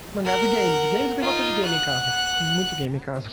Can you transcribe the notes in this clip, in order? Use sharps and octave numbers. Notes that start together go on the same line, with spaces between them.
A#4 F#5
D#4 F4
F#5 F#6